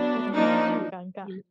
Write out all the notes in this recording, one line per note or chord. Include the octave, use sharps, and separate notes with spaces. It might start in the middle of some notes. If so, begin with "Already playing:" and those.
Already playing: F#3 B3 D4
F3 A#3 D4 D#4